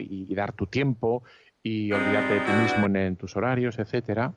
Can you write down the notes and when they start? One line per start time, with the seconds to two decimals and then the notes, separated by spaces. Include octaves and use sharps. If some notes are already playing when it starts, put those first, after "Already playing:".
1.92 F3 G3 G#3 C4 D#4
2.46 B2 D4 E4 F#4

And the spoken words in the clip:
Y, dar tu tiempo y olvidarte de ti mismo en, en, tus horarios, etcétera.